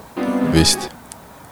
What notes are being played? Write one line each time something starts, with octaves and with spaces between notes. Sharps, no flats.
G3 B3 C4 D4 D#4 F4
C3 D#3 E3 G#3 B3 C4
G#5 D#6
F#4 G4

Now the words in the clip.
vist.